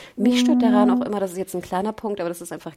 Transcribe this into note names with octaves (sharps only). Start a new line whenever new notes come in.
B3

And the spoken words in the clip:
Mich stört daran auch immer, das ist jetzt ein kleiner Punkt, aber das ist einfach